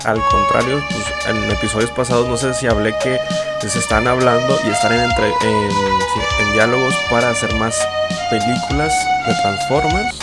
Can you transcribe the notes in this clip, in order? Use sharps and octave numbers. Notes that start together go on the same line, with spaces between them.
C#5
D5
D#5
D#5
D5
D#5
F5
B4
B4
D5
D5
D#5
F5
F#5
F5
F#5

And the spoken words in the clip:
Al contrario, pues en episodios pasados no sé si hablé que se están hablando y están en, entre- en, sí, en diálogos para hacer más películas de Transformers.